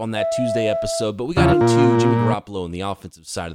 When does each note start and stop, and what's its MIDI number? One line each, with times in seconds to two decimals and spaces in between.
0.15 1.02 76
1.37 1.53 40
1.37 1.53 49
1.37 1.53 53
1.37 2.13 65
1.61 2.33 46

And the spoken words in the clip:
on that Tuesday episode, but we got into Jimmy Garoppolo and the offensive side of